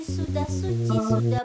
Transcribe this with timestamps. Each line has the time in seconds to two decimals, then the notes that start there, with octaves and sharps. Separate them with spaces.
0.08 F#2
0.28 F#2
0.48 F#2
0.69 A#2
0.90 A3
1.10 A#2